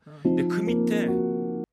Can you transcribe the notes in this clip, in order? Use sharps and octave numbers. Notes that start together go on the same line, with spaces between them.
F3 C4 D#4
A#3
F#4